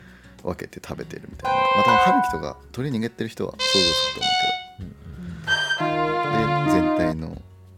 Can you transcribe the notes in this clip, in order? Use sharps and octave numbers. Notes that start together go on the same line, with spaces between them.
B4 C5 G5
F#5 B5 F#6
C5
F#5
G6
D#3 F4
D3
D#4